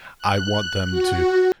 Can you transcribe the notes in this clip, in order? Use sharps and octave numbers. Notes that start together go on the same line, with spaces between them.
F#6
F#4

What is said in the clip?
I want them to